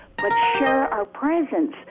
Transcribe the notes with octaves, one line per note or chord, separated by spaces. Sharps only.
A#5
A#4
F#5
G4
D#5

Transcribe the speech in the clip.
but share our presence